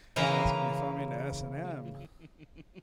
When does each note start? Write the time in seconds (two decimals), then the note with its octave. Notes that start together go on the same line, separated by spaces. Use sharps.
0.16 C#3 E3 A#3 A#5